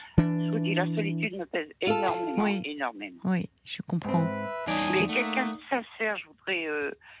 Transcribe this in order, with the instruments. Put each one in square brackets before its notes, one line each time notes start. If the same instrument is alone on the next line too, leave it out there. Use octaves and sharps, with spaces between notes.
[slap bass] E3 D4
[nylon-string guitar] F4 A4
[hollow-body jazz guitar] G#2 C4 [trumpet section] B4 E5
[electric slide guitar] E2 G3 C#5 [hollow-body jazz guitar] D#4 D5 [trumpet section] G#5 A5 D#6
[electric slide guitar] A3 [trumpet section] A#3 F#5 D#6